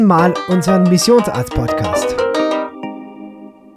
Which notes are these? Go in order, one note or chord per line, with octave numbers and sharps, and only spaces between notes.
D4 B4
G4
A#3
A#3 D#5
D4
G4
G#3
B3
D#3
D#3 D#5
G#3
D5
B3
C4 A#4
D#4
G3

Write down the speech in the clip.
Mal unseren Missionsarzt-Podcast.